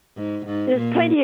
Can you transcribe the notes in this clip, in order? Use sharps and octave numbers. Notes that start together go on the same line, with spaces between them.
G#2
G#2
A#2